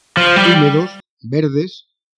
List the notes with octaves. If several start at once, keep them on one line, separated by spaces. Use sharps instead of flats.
F3
G3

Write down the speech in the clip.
húmedos, verdes,